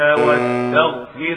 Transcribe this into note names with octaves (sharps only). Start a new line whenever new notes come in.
B2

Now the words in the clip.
واستغفر